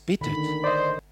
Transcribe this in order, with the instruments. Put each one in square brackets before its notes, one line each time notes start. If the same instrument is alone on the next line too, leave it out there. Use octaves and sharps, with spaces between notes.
[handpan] D3 D#3 [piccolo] B5
[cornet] C5 [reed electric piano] D5 D#5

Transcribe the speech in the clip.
bittet?